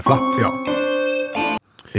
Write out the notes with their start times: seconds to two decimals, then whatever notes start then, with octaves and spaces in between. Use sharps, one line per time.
0.06 C4 C#4 C#6
0.67 D4 C5
1.35 A3 D4 E4 F5 A5